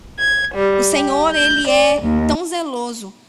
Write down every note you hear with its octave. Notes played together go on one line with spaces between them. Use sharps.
G#6
G3
G4
G6
D5
D#2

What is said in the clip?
O Senhor, ele é tão zeloso